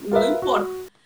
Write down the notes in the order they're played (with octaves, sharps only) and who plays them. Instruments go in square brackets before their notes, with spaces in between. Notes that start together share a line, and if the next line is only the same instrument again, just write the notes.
[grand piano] F4 A#4 B4 E5
F#4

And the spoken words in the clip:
No importa.